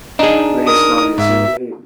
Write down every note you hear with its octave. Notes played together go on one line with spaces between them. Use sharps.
D4 D#4 G#4
A#4 D#6
G#2 E5